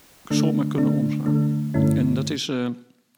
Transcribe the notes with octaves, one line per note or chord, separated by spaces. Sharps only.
D3 A3 D4
D3 A3 D4
D3 A3 D4
G2 D3 A3 C#4 E4